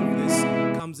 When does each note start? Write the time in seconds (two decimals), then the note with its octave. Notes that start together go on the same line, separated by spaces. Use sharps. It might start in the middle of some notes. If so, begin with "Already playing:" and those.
Already playing: C3 E3 G#3 B3
0.27 E4